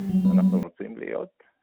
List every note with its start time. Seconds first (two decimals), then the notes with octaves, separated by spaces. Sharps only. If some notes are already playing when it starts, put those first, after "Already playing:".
Already playing: G3
0.09 F#3
0.25 B3